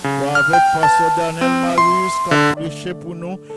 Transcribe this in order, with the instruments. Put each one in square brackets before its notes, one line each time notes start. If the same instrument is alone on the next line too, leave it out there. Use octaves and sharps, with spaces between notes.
[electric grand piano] C#3
F6
G5
A5
C4
C6
D3